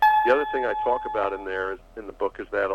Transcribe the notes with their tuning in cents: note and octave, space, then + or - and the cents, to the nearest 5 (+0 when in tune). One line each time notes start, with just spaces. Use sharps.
A5 -45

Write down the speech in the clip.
The other thing I talk about in there is, in the book is that a